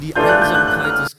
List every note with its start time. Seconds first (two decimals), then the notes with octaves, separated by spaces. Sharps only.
0.16 E3 A3 D4 F4 G6
0.29 F#6
0.42 G6
0.55 F#6
0.67 F#6
0.84 F6